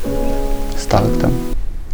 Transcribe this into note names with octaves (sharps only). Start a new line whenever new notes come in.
C#3 G#3 C#4 G#4 B4
E3 B3 F#4 B4